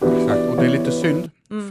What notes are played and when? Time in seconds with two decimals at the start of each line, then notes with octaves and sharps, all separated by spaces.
0.01 E3 B3 D4 F#4 G4 B4
0.30 D5
0.58 E3 B3 E4 C#5
0.85 B4
1.02 B4